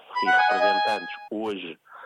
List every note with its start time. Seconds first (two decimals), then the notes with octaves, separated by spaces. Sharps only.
0.15 B5
0.27 F#5
0.38 G#5
0.49 D#5
0.61 G#5